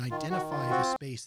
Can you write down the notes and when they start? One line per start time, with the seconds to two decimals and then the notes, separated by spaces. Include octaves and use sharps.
0.11 D#3 F4
0.30 D#3 F#4
0.51 F4
0.70 C4 F#4